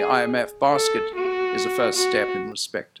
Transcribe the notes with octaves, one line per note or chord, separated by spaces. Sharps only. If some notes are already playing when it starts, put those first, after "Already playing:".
Already playing: G#4
A4
F#4
F#4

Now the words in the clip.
IMF basket is a first step in respect